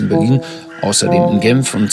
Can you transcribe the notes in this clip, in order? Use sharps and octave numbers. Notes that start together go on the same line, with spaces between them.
E3
F3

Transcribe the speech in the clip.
in Berlin, außerdem in Genf und